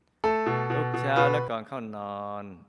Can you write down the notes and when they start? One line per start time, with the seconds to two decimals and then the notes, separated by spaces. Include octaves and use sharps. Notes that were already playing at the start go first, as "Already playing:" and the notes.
0.24 A3 A4
0.46 B2
0.70 B2
0.94 B2
1.16 B2 B4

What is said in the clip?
ทุกเช้าและก่อนเข้านอน